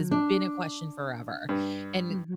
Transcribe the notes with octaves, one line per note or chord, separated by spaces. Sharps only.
D4
G2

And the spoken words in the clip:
has been a question forever. And mm-hmm.